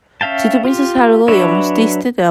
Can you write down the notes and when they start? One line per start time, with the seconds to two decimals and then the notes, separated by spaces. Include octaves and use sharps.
0.21 C#4 E5 F5 G5 A5
0.65 F4 G4
1.28 F#3 D4 B4 C#5 E5